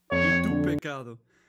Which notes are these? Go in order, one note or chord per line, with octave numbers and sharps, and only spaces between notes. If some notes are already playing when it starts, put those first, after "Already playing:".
F2 C#5
F2
D3